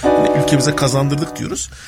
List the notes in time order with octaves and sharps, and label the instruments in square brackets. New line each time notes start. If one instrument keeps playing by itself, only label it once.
[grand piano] D4 D#4 F#4 B4 D5 G#5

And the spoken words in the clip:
hani ülkemize kazandırdık diyoruz.